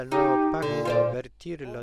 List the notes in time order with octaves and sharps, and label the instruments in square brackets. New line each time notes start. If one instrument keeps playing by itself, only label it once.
[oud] D#4 [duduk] G4
[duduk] A#2 [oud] D3
[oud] F4 C5 D5